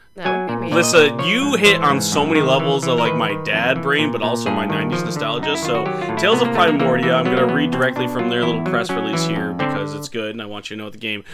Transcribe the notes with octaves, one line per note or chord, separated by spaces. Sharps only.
F#3 G#5
A#2
A#2 D5
D#5
A#2 D5
F3 C#5
G#2
E3 C5
G#2
F#2
D#3
E3
E3
A#4
D#3 B4
D#3
F2
E3
A#2
A#2
G2 G#4
D#3
F3
D3
F#2 D#4
E4
D#3 F4
F#4
F#3 G4
F4
A2
E4
C3 B3
A#3
F2 A3
A#3
E3 A#3
E3
F#3 B3
A#3
E2 B3
B2 C4
B2 D4
F#3 F4
E2 E4
F#3
F#3 C#4
E3
F2
D3 C4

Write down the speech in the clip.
That would be me. Lissa, you hit on so many levels of like my dad brain, but also my '90s nostalgia. So, Tales of Primordia, I'm gonna read directly from their little press release here because it's good, and I want you to know the game.